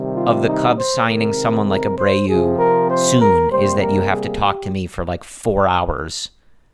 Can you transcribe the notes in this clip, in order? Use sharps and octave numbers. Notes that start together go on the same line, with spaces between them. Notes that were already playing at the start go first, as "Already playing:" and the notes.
Already playing: C3 D#3 G3
F4
D#4
C5
C3 D#3 G#3 C4 A#4
A#4
C5
C3 F3 C4 G#4
A#4
C5
A#4
C3 G3 A#3 C5
A#4
G#4
G4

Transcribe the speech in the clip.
of the Cubs signing someone like Abreu soon is that you have to talk to me for like four hours,